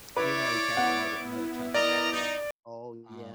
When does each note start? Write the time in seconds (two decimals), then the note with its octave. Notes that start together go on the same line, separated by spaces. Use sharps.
0.16 E4 B4 C#5 D5 E5 D6
0.77 B3 E4 F#5
1.74 A#4 D5 D#5 A#5
2.11 D#4